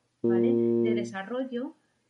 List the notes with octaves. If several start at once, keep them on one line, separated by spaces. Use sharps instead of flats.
A#2